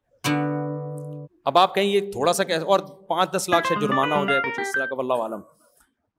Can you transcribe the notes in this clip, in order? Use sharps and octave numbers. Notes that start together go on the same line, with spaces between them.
D3 B3 F#4
E4
C5
G#3
D5
B4
G3
F5
A#4
G4
G6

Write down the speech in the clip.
اب آپ کہیں یہ تھوڑا سا کیسے اور پانچ دس لاکھ شاید جرمانہ ہو جائے کچھ اس طرح کا اللہ عالم